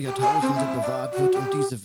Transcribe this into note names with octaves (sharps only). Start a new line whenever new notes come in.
G4
G#5
C4
E5
D5
F#4
G4